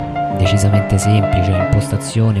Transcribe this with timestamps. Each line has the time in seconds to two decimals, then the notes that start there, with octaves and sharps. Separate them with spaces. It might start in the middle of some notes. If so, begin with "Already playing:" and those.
Already playing: D3 F5
0.16 F5
0.30 G3
0.45 E5
0.73 G3 E5
1.02 F5
1.17 D3
1.23 E5
1.31 F5
1.53 D#5
1.59 C#3 E5